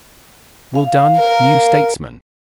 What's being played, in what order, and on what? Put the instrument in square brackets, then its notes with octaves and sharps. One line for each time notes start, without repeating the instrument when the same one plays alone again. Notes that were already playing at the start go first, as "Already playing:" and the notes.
[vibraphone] F5
[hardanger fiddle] A#4